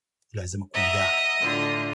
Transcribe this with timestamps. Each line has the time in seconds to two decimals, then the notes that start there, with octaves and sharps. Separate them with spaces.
0.74 D#5 E5 F#5 A#5
1.40 A2 D3 F4